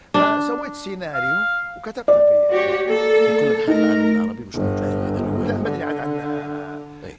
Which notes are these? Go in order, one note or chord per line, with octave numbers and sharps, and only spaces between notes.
D4
F5
D5
F#4 G4 C#5
A#3 A4
A3 D#4 A#4
G1
D3